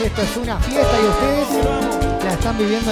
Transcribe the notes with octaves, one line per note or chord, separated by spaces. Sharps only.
G#4 D5 E5
G3
C#4 E4 A4 F5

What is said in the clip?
Esto es una fiesta y ustedes la están viviendo